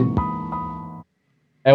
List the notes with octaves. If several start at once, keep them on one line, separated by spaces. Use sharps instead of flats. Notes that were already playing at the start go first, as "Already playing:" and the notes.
Already playing: G#2 E3 A#3 C#6
B5 D#6
B5 D#6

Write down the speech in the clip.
Hora. É